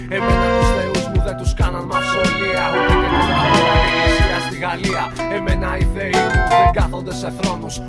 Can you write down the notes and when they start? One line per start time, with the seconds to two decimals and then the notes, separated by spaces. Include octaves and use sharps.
0.19 A#3 C5
1.92 C#5 C#6 F6
2.72 D4 F#4 B4 G5 B5
3.09 D#2 C#3 F4 A5 C6 G#6
3.43 E4 B4 D#5 G#5 B5 C6
4.11 G#5
4.89 E5 D6
5.19 E4
6.13 F#4 A4 B4 F#5
6.30 C5 F#5
6.50 F4 A#4 A5 B5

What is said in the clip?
Εμένα τους θεούς μου δεν τους κάναν μαυσολία. Ούτε και τετραπέραντη εκκλησία στη Γαλλία. Εμένα οι θεοί μου δεν κάθονται σε θρόνους.